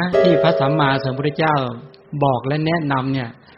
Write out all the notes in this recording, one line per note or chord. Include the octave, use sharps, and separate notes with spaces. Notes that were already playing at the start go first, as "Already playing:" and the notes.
G4 G#4 A#4 C#5 D#5 E5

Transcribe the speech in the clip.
ที่พระสัมมาสัมพุทธเจ้าบอกและแนะนำเนี่ย